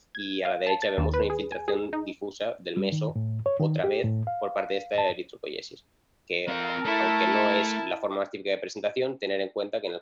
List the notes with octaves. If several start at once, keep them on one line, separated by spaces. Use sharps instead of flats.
G#6
F5
A5
A6
D#2
B4
G#4
G#5
G#4
D#4
G3
D#3
A2
C#5
D#3
G4
A2
F5
A5
C4 F4 A#4
A3 E4 A5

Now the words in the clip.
y a la derecha vemos una infiltración difusa del meso otra vez por parte de esta eritropoiesis, que aunque no es la forma más típica de presentación, tener en cuenta que en el